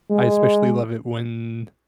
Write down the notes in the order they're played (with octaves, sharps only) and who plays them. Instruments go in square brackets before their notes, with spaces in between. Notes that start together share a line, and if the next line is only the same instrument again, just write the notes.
[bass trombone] G#3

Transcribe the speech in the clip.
I especially love it when